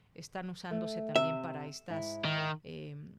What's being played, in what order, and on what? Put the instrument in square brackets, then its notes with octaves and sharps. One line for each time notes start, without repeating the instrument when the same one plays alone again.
[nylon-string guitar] A3
[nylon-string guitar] C3 [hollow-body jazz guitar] E5
[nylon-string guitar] G#2 E4
[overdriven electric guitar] D#3